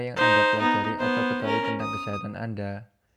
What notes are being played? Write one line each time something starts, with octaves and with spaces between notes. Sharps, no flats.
D#4 C5
B3 D#4
B3 C5
C#4 A#4
D#6